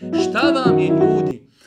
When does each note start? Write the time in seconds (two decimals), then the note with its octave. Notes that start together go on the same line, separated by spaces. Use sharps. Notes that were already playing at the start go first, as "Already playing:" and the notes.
Already playing: G#2 F#3 B3
0.13 E4
0.18 F#4
0.42 E4
0.65 F#2 D#3 F#3 F#4
0.89 E4
1.01 F#4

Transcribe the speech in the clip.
šta vam je ljudi?